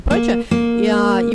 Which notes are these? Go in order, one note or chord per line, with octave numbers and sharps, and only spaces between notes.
A#3
A#3